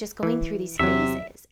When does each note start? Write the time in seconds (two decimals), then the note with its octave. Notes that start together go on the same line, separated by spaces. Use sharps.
0.23 E3
0.79 E2 C3 F#3 E5